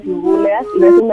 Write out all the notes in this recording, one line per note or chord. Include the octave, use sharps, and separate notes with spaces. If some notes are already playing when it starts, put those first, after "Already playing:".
D4
E4
G#4
F4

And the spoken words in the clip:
si buleas y ves a un